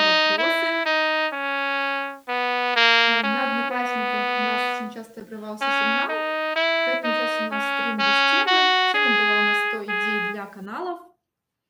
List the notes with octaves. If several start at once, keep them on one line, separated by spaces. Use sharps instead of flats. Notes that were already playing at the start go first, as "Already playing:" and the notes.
Already playing: D#4
E4
D#4
C#4
B3
A#3
C#4
B3
C#4
D#4
E4
D#4
C#4
C#4
F#4
G#4
G#4